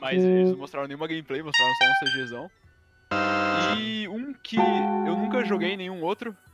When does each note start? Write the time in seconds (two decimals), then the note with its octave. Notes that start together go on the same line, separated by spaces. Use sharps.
0.12 F#3
1.54 A#5
1.81 G5
2.06 G6
3.11 G2 D#4 C5 F5 E6
4.57 G#3 F4 F#4 G#4 G5 A5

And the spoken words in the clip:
Mas eles não mostraram nenhuma gameplay, mostraram só um CGzão. E Sim. um que eu nunca joguei nenhum outro,